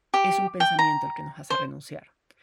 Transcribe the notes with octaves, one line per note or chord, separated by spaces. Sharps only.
G4
G5
A#5
C5